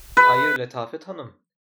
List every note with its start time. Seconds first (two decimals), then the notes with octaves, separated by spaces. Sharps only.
0.17 B4